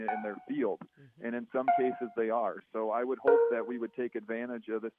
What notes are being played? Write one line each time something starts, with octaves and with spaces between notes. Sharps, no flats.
F#5
F5
A#4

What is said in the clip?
it in their field. Mm-hmm. And in some cases they are. So I would hope that we would take advantage of this